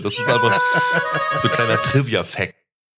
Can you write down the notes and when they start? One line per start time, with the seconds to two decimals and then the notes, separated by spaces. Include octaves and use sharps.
0.17 B4
0.96 C#5
1.04 D#5
1.13 C#5
1.21 D#5
1.29 C#5
1.37 D#5
1.45 C#5
1.53 D#5
1.60 C#5
1.69 D#5
1.77 C#5